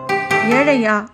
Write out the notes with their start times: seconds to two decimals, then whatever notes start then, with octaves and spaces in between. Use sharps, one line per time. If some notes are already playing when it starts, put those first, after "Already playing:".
Already playing: C3 C5
0.09 G4
0.30 D#3 A3 G4
0.51 A4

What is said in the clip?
ஏழையா?